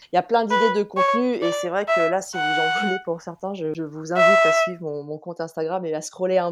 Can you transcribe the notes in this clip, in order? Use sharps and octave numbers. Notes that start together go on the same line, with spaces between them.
B4
C#5
D5
E5
F#5
E5